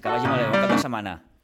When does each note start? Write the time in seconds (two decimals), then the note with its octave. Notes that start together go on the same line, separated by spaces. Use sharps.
0.05 F#4 A4
0.25 A1 A#2 C#3 D#6
0.53 G3 D5
0.69 G#2 C#3 A#3 D4 D#4